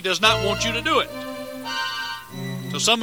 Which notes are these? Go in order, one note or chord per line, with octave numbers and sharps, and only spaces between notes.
A#1 A4 E5 C6 F6
D#4
C4 D5
A#5 C6 D6 E6 F#6 G6
C3 F#3 B6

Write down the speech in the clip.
does not want you to do it. So some